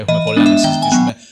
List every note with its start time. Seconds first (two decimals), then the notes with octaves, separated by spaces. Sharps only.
0.08 E3 D#5
0.27 D#5
0.36 G#3 B3 D4
0.46 E5
0.64 D#3 G5
0.82 G#5
0.92 F#3 B3